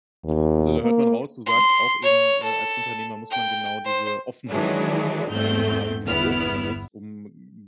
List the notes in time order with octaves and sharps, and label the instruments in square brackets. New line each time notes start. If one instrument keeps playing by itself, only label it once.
[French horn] D#2
A#3
[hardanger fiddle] C6
C#5
A4
G5
C5
[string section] D#3 E3 F#3 G#3 D4
E2 G#2 A3 C4 G6
G1 E2 B3 E4 F6